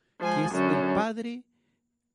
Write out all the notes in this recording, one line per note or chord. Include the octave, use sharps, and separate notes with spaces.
F3 G#3 G#5
F#2 D3 C#4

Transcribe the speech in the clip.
que es el Padre